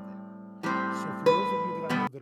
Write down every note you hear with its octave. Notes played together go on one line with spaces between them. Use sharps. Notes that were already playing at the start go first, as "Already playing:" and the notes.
Already playing: A2 G3 C4
A2 G3 C4
B4
B2 G3 B3